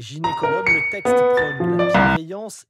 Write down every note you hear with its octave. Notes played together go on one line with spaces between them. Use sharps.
A#5
A#4
C#7
B3
A6
F3
D5
C2